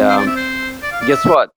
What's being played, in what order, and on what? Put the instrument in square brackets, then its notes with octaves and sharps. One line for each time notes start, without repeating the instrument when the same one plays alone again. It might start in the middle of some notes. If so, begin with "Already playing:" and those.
Already playing: [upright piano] C4
[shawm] C5
D5
E5
C5
D5
F5
D5
E5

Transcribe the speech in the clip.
um, guess what?